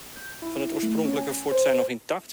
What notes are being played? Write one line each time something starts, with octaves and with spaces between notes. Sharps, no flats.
G6
E4
A3
C#4
G#5
C5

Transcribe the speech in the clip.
van het oorspronkelijke fort zijn nog intact.